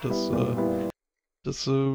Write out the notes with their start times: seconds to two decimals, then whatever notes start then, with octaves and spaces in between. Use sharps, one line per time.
0.10 G3 B3 E4
0.33 A#2
0.57 G3 B3 E4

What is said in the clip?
dass das,